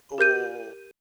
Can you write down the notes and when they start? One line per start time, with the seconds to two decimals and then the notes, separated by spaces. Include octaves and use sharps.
0.18 G4 A#4 G6 D#7